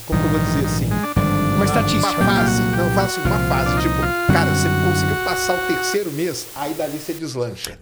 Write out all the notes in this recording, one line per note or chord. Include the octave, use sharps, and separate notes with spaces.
A#1 G#2 D#3 E3 G3
D#3
G#3
D4
G#1 G2 D3 F3 D4
C2 A#2 F#3 A#3 G4
F4
F#4
G4
F#4
C2 A#2 F3 F4
D4
D#4
F4
F#2 D3 G3 C4 F#4